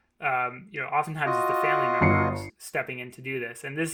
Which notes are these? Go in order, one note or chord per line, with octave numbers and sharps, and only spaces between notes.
F4 F#4 D#5
G1 C7 C#7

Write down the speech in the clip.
um, you know, oftentimes it's the family members stepping in to do this, and this